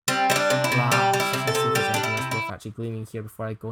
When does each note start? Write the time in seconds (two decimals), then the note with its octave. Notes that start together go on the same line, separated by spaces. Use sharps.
0.08 G3 C4
0.30 G3 E4
0.36 D4
0.50 C3
0.64 E4
0.72 C3
0.92 G3 G4
1.13 G3
1.20 E4
1.33 C3
1.47 A4
1.55 C3
1.75 G3 G4
1.94 G3 D4
2.03 E4
2.17 C3
2.31 E4